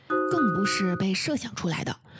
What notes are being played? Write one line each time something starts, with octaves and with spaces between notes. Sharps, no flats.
D#4 F#4 C5 D#6 F#6
D#6 F#6
D#6 F#6